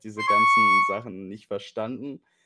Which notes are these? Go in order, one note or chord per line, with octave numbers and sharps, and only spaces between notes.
C6
C#6